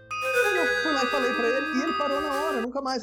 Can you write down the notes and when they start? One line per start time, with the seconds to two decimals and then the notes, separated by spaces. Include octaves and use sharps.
0.11 D#6 D#7
0.23 C5
0.33 B4 G6
0.44 G#4 G#6
0.55 B4 B6
0.66 G#6
0.78 G6
0.88 D#6
0.98 B4 D6
1.10 G#4
1.21 G4
1.32 D#4
1.42 D4
1.53 D#4
1.65 D#4
1.75 F4
1.87 G4 D#6
2.09 G4
2.31 G4